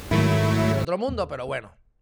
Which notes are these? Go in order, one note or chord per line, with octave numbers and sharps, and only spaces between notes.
G#2 D#3 F#3 A3 E4